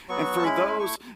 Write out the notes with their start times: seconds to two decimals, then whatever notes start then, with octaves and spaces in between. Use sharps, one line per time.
0.08 F#3 B3 F#4 C#6
0.39 A5
0.43 G#3 C#4 E4 B5
0.68 B5
0.78 A3 E4 C#6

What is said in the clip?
And for those